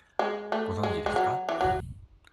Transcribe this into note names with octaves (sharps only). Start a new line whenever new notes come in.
G#3
A3
G#3
G#3
F#3
E3
F#3